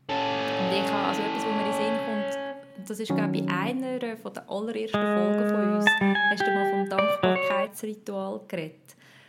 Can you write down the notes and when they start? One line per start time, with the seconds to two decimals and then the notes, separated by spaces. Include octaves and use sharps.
0.09 C#4 A4
3.10 D#3 F#3 C#4
4.94 G#3
5.87 A5
6.01 G3
6.15 G#5
6.40 G4
6.99 D5
7.23 F#3
7.36 C#5